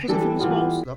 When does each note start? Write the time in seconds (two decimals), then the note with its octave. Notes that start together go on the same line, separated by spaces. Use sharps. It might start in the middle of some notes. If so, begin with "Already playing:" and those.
0.08 E3 G3 D4 A4
0.40 E3 G3 B3 F4